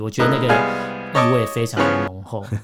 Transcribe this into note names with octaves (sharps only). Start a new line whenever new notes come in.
A2 D3 A#4 D#5 F#6
C2 G3 G#3 B3 F5 G#5
C#5 D#5 A5 C#6 D6
C#3 E3 F3 B3 F4 C#5